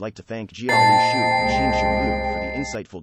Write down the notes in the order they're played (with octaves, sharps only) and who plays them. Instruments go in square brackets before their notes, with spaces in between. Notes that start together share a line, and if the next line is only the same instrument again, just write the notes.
[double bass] A#2 [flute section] C5 D#5 G5 [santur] A5 A#5 [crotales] A6 C7
[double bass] C2 G#3